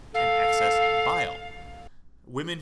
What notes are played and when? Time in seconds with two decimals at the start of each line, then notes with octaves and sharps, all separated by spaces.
0.14 A4 F5